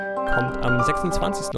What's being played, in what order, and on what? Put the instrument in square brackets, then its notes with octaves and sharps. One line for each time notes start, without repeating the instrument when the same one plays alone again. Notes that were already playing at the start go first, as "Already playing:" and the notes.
Already playing: [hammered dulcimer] G3 [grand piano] G6
[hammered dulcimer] C4
[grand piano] G6
F6
[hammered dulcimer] G3
[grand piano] F6
[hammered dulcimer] G3 [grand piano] D6
[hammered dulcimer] G3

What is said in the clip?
kommt am 26.